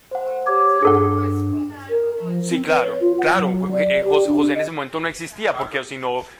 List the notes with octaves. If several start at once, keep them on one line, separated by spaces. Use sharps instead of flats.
C5 F#5
G4 C#5 D6
G2 G#4 A4 F#5
A#4
F3
C4
B4
C#5
F4
F#5
F#3
D5
G4
D4
D#5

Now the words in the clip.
muy jovencito, pues con Jesús muy jovencito. Sí, claro, claro. eh, José, José en ese momento no existía, porque si no,